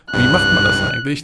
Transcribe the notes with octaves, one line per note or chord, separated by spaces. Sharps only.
C2 G2 F#6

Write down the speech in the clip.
Wie macht man das eigentlich?